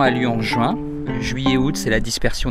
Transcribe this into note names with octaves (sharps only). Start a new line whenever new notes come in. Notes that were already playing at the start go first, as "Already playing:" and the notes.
C2 E3 A3 G4 G#5
D3 A5
C#2 C3 A3
G3 C#4 C#5 G5 C6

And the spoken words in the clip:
a lieu en juin. Juillet-août, c'est la dispersion,